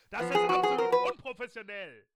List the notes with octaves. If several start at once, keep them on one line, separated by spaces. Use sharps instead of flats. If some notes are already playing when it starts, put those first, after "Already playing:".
F3 B3
G#4
F#4
G#4
A#4
B4